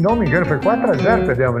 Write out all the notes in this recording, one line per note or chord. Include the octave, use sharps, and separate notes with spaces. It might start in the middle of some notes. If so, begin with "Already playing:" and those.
Already playing: A#2
D#4
D4
C#4
A#2 C4
G3
F#3